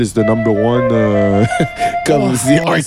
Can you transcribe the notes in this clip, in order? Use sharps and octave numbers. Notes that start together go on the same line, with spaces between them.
E5
E5
D5
C5
D5
E5
F5
E5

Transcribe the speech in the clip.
is the number one, euh, comme si ouais, R.